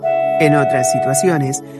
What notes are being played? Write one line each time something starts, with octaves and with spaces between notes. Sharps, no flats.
E5 F#5